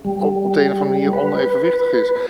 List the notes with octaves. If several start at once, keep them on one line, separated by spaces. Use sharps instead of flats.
G3
B4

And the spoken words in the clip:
op, op de een of andere manier onevenwichtig is.